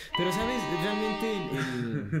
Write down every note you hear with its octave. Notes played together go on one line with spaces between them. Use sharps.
D#4 G4 B5